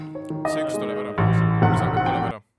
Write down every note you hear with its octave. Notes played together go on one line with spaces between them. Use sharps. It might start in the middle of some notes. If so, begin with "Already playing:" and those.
Already playing: D#3
C#5
D#3
D#5
G#3
A1
F1 F#5
F#5
G5